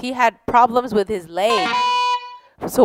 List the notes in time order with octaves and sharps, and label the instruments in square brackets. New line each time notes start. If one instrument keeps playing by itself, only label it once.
[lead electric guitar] C5
F#4
A#3
B4